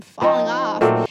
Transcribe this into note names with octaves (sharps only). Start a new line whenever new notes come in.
F3 C4 D#4
A#2 F#3 A3 C4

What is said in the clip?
falling off,